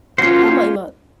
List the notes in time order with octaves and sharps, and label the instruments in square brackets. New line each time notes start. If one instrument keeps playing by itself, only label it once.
[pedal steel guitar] A#3 C#4 F#4 C5 [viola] F4